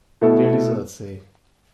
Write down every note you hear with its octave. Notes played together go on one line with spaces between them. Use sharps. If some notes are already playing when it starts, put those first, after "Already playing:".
B2 A3 E4 A4